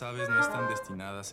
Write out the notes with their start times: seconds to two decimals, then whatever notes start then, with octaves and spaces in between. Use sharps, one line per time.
0.18 C#5
0.28 A#4
0.38 D4
0.48 G#3
0.58 C5